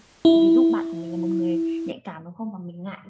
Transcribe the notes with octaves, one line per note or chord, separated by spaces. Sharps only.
E4